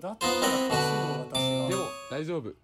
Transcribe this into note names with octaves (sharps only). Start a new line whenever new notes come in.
B3 D#4 F4 C5
C4 E4 A#4 D#5 E5 F#5
B2 D3 F#4 B4
C3 D6
C#5 D#6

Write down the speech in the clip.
だったら貸すよ、私が。で、も大丈夫。